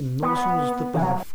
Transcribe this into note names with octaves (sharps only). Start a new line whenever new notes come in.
B3
E3
F#3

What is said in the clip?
е много силно застъпен в